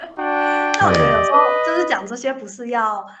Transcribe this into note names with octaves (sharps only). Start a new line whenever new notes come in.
D4 F#4 G5
G4 D5 D#5
B4 D#5